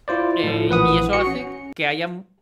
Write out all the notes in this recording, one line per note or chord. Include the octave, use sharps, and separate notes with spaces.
E4 F4 C5 D5
A2 F3
A#1 E3 B4 F#5 D#6
F#4 C#7
C#4